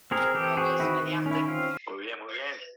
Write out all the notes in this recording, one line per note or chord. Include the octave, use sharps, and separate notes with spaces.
C4 G#4 A#4
E3 G4 A4
C4 F#4 G#4
D#3 E4 F#4
D#3
C#4
E4
C4 F4